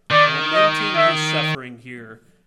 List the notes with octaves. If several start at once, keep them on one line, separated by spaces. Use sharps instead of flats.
D#3 D5
D#5
E5